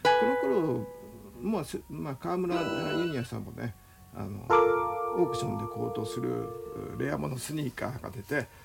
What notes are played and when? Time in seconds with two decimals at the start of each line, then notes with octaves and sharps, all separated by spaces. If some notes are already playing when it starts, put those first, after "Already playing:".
0.05 B4 G#5
2.52 G2 D#3 E4 E6 F#6
4.50 F4 A4 A#4 F5 D6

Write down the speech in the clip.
この頃まあ、まあ、川村ユニアさんもねあのオークションで高騰するレアモノスニーカーが出て